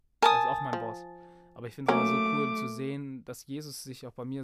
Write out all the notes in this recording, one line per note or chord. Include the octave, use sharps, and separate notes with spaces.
A#4 G#5 A5 D#6
F3
F#3 A3 A#3 C#4 D6